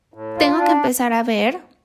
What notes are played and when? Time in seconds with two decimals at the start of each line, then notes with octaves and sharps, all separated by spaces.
0.14 A2
0.36 F4
0.58 D4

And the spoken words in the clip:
tengo que empezar a ver